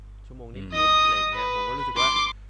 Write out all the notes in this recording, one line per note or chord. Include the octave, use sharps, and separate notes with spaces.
D#5 D#6
B4
C6 D6